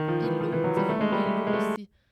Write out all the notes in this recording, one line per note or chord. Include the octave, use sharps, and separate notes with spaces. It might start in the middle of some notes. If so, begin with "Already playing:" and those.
Already playing: D#3
F3
E3
F3
E3
F#3
G3
A3
G#3
G3
A3
G#3
A3